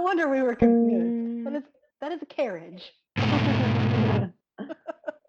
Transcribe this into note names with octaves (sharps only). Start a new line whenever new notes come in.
A#3
G#2 B2 A3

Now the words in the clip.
wonder we were confused. That is that is a carriage. Come on.